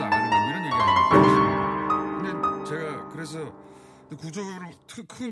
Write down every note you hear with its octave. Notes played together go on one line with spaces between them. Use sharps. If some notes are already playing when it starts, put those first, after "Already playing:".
Already playing: G#2 G#3 A5
A5
A#5
C#6
C6
B5
C6
D2 C3 D#3 G3 C#6
C6
C#6
D#6
D#6